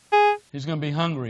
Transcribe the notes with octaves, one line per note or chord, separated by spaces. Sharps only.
G#4